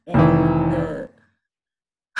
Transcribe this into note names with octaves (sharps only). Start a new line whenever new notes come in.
F1 D#3 E3